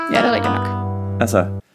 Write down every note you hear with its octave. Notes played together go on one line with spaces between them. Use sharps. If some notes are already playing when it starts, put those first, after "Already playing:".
Already playing: E4
A#3
G2
B3